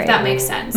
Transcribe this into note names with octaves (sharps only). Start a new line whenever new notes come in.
G3
E3
D3
C3